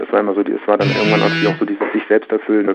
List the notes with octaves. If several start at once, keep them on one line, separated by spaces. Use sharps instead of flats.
C#3
A3
E4
G#3
E3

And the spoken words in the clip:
Das war immer so, das war dann irgendwann natürlich auch so diese sich selbst erfüllende